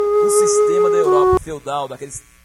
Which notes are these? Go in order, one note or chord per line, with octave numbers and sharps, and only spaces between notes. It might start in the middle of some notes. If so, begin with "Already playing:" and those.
Already playing: G#4
F#4